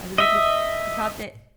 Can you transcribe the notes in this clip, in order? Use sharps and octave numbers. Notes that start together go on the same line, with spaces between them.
D#5 E5